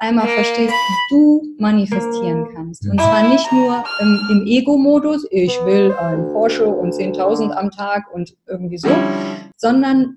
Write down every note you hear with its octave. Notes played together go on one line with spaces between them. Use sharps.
A#3
B5
A#3
E4
A#5
F6
B3
C5
D2
D3
D3 F3 G3 C#4 E4